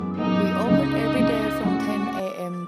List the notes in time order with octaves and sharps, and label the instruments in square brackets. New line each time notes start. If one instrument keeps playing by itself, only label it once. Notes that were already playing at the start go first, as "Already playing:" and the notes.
Already playing: [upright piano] F#2 E3 G#3 B3
[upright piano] F#2 E3 G#3 B3 [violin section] D#4
[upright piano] C#2 C#3 G#3 [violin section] D#4
[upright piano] C#2 C#3 G#3
[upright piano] A2 G#3 C#4 E4 [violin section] F#4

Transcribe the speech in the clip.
We open every day from 10 a.m.